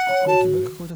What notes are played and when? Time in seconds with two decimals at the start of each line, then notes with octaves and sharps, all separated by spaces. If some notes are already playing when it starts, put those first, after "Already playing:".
Already playing: F#5
0.09 C#5
0.27 F#4 A5